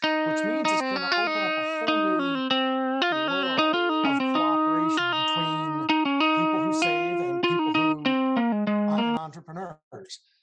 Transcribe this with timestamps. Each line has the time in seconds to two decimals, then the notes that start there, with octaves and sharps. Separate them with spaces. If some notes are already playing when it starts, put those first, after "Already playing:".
0.04 D#4
0.65 D#4
0.80 C4
0.96 C#4
1.12 F4
1.27 D#4
1.88 D#4
2.19 C#4
2.35 C4
2.51 C4
3.02 F4
3.12 D#4
3.28 C#4
3.43 C4
3.59 D#4
3.74 F4
3.89 D#4
4.05 C#4
4.20 C4
4.35 D#4
4.97 F4
5.12 D#4
5.90 D#4
6.05 C#4
6.20 D#4
6.82 F4
7.44 F4
7.59 D#4
7.75 D#4
8.06 C4
8.37 A#3
8.52 G#3
8.67 G#3
8.98 A#3